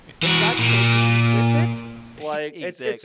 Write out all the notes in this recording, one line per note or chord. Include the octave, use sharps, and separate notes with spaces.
E3 F#4
A#2 A#3